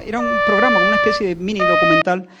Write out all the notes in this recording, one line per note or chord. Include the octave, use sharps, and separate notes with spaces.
D5
D#5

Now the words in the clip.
era un programa como una especie de mini documental